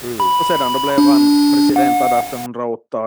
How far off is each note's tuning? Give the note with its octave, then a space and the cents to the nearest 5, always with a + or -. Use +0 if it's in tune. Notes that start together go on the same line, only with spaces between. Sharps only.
B5 -5
D4 -20
F#5 -35